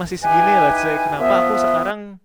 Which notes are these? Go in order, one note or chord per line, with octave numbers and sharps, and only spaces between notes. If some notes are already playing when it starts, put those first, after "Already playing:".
D#4 E4 G4 B4 G5 G#5
F3 B3 A#4 E5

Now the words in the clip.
masih segini, let's say, kenapa aku sekarang